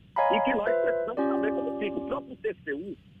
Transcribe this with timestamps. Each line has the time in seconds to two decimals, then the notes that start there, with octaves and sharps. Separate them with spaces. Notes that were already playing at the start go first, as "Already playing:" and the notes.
0.16 C#5 D#5 F5 G#5 A#5 B5
0.67 F4 B4 C5 E5
1.17 C#4 F4 G4 D5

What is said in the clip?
e que nós precisamos saber como fica. O próprio TCU